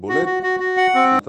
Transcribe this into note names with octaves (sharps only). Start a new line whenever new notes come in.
F#4
F#4
F#4
F#4
F#5
C4